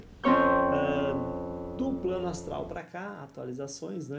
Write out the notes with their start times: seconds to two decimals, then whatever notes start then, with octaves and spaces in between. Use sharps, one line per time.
0.23 F2 C4 C#4 C#5 C#6 G6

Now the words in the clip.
Uh, do plano astral para cá, atualizações, né?